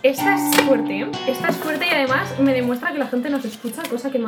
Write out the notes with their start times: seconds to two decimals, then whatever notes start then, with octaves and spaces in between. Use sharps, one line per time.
0.18 C#3 A3 D4 F#5 G5 A#5
1.13 B2 F#3 F4 F#4
2.07 F#2 C3 E3 D5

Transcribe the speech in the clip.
esta es fuerte, ¿eh? Esta es fuerte y además me demuestra que la gente nos escucha, cosa que me